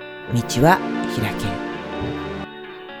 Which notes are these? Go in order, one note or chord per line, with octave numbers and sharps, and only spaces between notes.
D3 F3 A#3 D4 F4
D#2 D3 G3 D4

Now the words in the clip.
道は開ける、